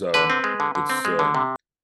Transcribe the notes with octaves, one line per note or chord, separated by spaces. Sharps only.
D3 B4
C4
G#3
D3
D3
C4
G#3
D3
C3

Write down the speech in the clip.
Uh, it's um,